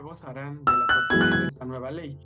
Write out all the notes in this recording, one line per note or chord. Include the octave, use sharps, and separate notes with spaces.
E6
F#6
F#2 E3 G#3 B3 G#6
F#6
G#6